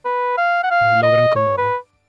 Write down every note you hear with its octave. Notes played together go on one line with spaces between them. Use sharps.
B4
F5
F#5
F5
D#5
C#5
B4